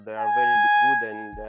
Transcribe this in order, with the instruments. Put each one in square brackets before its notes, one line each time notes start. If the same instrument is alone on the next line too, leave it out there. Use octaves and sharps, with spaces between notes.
[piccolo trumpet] G#5